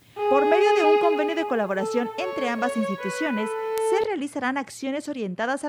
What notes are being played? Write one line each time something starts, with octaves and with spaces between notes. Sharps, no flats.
G#4
A4
C#5
C#5
B4
A4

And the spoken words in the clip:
Por medio de un convenio de colaboración entre ambas instituciones, se realizarán acciones orientadas a